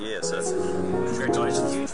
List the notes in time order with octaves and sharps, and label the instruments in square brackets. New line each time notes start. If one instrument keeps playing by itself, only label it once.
[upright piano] F3 G#4 B4
G#3
F#4
F#2 F4 G#4
F#2
B2 F#4 A#4
A#3
C#2 F4 G#4
C#2
D#4
C#4